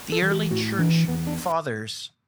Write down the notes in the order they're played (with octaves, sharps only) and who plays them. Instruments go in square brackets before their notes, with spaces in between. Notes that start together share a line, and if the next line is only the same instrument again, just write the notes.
[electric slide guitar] A4
E3
G4
A2 F#4
E3 D4
E2 B3
D4